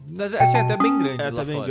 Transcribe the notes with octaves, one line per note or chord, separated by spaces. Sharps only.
B2 G5
A5
C#4 D#6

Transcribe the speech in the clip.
Mas essa é até bem grande É lá até bem fora.